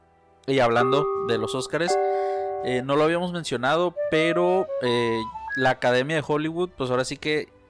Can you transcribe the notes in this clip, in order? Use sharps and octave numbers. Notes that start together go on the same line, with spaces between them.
G4 D6 D#6
G4 D5 F#5
D5
D#5
C#5
B5
A5
G#6